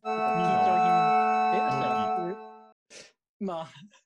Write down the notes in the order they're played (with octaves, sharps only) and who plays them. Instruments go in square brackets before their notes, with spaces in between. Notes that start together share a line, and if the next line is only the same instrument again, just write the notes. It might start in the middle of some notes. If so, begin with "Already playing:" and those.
[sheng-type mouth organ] A3 E6 [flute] F#5